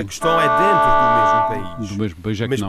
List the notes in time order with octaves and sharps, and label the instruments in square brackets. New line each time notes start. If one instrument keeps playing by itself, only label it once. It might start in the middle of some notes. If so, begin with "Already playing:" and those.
[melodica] A3 D4